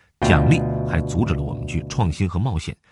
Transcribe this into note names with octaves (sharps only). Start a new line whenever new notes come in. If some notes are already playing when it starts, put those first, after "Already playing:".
D2 B2 F4 G5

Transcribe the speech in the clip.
奖励还阻止了我们去创新和冒险，